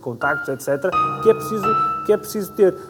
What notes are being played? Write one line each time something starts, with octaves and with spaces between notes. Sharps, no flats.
F6
D#6
E6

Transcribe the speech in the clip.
contactos, etc., que é preciso que é preciso ter.